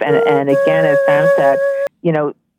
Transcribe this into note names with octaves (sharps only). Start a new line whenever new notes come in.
A#4
C#5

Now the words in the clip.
And, and again, as Sam said, you know,